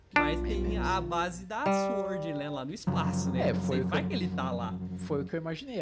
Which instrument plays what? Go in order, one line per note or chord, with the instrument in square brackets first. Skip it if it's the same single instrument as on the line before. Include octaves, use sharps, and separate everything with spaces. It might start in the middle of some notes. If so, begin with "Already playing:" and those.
[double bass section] B1 [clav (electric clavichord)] D4 [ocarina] F4
[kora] G3
[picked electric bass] F#2 C#3 F3 F#3